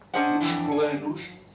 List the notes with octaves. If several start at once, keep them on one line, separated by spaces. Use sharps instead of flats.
C#4 D4 G#4 C5 D#5 F#5
F2 G#2 E3 D4
G#4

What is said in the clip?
nos planos